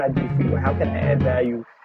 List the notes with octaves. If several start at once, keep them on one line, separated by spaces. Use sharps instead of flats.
C#3
F3
C#3
F#3
F2
F2 G#3
F2 A3
C#3 G#3
F2 G#3